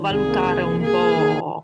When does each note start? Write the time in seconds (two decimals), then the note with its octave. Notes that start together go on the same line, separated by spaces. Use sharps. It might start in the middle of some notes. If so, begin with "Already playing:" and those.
Already playing: D#3
0.10 C2 G#4
0.28 A#3
0.46 C3
0.63 A#3
0.81 A#3 G#4
0.99 A#3
1.16 D#3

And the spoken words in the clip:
valutare un po'